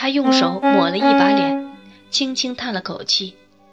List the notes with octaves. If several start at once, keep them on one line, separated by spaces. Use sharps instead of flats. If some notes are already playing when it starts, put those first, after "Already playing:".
C4
C#4
C#4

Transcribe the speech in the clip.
他用手抹了一把脸，轻轻叹了口气，